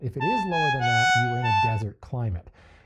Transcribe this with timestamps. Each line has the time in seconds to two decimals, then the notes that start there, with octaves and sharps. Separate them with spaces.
0.20 A5
0.51 G#5
0.81 F#5
1.44 A5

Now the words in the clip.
If it is lower than that, you are in a desert climate.